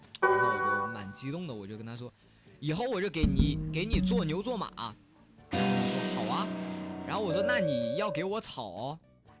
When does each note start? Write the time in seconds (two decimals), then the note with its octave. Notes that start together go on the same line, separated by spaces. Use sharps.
0.22 G3 F#4 B4
3.23 F#3
3.39 D#3
3.93 F#3
5.53 F#2 G3 B3 D#4 F4
7.30 C#5 D5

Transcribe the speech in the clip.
然后我就蛮激动的，我就跟她说，以后我就给你给你做牛做马，然后她说好啊，然后我说那你要给我草哦，